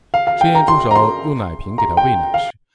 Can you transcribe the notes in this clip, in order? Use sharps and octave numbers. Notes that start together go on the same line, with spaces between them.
F5
F5
G5
A#5
C6
A#5
C6
A#5
G5
F5